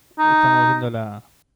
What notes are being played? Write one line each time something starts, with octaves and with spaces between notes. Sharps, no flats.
D#4